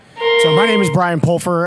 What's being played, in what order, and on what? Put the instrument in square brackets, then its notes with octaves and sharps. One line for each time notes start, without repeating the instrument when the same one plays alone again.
[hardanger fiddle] A#4 C6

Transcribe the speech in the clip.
So, my name is Brian Pulfer.